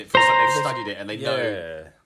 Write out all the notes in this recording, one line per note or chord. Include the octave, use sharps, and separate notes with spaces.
C5 A#5